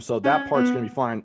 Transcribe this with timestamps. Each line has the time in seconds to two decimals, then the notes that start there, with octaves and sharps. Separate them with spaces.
0.24 C#4
0.54 B3